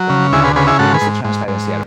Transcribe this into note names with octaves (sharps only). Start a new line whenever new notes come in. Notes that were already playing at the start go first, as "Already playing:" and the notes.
Already playing: F#3
C#3
D2 E4 G#4
G#4 B4
C#3 G#4 B4
E4 G#4
G#2 F#4 A4
G#4 B4
G#2
G#2
G#2